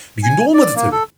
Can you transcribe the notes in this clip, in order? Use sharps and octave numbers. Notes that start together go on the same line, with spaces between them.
G#5
D5
A#3
A4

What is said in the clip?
Bir günde olmadı tabii.